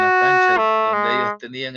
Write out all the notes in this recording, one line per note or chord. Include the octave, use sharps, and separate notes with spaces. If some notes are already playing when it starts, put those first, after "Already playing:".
Already playing: F#4
A3
G#3